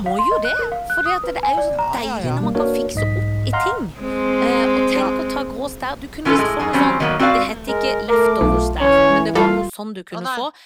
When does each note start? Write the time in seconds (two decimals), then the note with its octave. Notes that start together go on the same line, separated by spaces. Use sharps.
0.06 F5
0.19 C6
0.31 D#5
0.45 F#6
0.59 A#4
0.72 F5
0.90 F#6
1.06 D#6
1.24 B4
1.43 G#5
1.58 D5
1.79 A#5
2.24 B2
2.40 G3 A#3
2.55 A#3 D4 F#4 A#4 B4 C#5
2.94 B1 G#2 D#5 B6
3.53 D#5 F5 F#5 A#5 C6 F6
4.00 G#3 C4
6.25 E3 C#4 F4 G#4 A4 B4
6.38 A2 G#3
6.59 F#2 G#4
6.73 E3 F#3 G3 C4 C#4
7.00 D#3 F#3 A#3 B3
7.19 C4 F#4 B4 D5 F5
7.68 G#3 A#4
8.09 A3 A#4 D6
8.41 B1 F4
8.80 E3 C#4 C#5
9.35 G3 F4 A4 F5